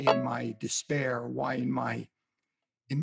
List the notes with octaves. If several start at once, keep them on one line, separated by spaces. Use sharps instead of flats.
C#5 D5 E5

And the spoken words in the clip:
in my despair, why in my in